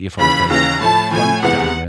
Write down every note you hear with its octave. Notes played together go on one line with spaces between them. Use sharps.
D#2 C#3 E3 B5
D#2 C#3 E3 A#5
A2 F3 A3 A5
A2 F3 A3 G#5
E2 C3 E3 G#3 B3 F#5